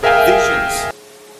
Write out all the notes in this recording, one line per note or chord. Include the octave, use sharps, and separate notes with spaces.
G#4 A#4 E5 F5 G5 G#5